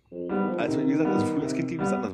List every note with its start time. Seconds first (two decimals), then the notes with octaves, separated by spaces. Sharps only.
0.11 F2
0.29 G#2 G3 B3
0.42 D#3
0.48 F3
0.59 D3
0.66 C3 D#3
1.05 G3 B3
1.42 C3
1.79 G3 B3